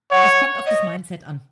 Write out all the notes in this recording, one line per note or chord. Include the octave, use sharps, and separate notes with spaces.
C#5 F#5
D#5